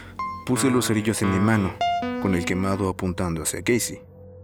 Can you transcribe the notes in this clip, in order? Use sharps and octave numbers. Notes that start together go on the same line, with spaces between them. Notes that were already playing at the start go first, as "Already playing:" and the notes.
C6
A2
A2
F5
B3